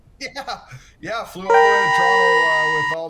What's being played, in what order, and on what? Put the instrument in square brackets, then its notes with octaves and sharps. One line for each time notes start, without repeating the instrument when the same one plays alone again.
[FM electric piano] A#4 G5 [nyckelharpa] A#5 B5